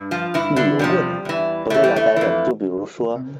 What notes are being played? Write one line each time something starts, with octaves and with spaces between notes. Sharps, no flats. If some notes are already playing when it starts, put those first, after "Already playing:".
Already playing: G2
F3 F4
G2 E3 E4
D3 D4
E2 C3 F3 G3
E2 E3
E2 E3 A3
G3
A3
F2 E3